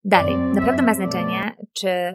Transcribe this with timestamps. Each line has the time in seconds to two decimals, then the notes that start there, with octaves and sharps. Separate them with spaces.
0.15 F#2 F#3 C4 D5
0.58 E5
1.01 B2 F#3 A3 D5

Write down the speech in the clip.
Dalej. Naprawdę ma znaczenie, czy